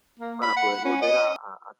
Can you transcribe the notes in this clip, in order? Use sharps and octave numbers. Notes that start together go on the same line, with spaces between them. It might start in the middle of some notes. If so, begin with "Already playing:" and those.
A#3
B5
F#5
C#4
D#5